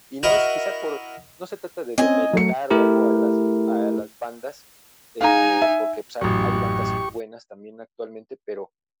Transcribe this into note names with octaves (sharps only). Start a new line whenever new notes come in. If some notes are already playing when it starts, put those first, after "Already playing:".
E4 F#4 A#4 D#5
C4 C#4 D#5 G#5
F#3 A3 C#7
A3 E4 G4 A#4
D#4 F5 G#5 A#5
E5
A1 F#2 G4 C#6